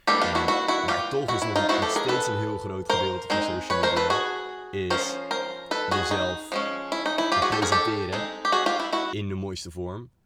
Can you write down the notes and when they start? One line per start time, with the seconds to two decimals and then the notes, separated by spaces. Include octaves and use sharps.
0.07 E3 G3 A#3 D4 G4 A4
0.22 F4 G4
0.35 E4 F#4
0.48 E4 F#4
0.68 E4 F#4
0.88 F4 G4
1.28 E4 F#4
1.42 E4
1.56 D#4 F4
1.69 F3 G#3 B3 E4 F#4
1.82 G4 A4
1.96 G#4 A#4
2.08 A4 B4
2.90 A#4 C5
3.30 G#3 C4 D#4
3.70 B4 C#5
3.83 A#4 C5
3.96 A4 B4
4.10 F#4 G#4
4.90 F3 G#3 C#4 A#4 C5
5.31 A#4 C5
5.71 A4 B4
5.91 F#4 G#4
6.11 D#4
6.52 F3 G#3 C#4
6.92 E4
7.06 D#4
7.18 E4
7.32 F4 G4
7.42 F#4 G#4
7.52 G4 A4
7.62 G#4 A#4
7.72 G4 A4
8.12 G#3 C4 D#4
8.45 G4
8.52 F#4 G#4
8.66 F4 G4
8.80 E4
8.93 E4 F#4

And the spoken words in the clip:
En, maar toch is nog, een, nog steeds een heel groot gedeelte van social media... is jezelf eh, presenteren in de mooiste vorm.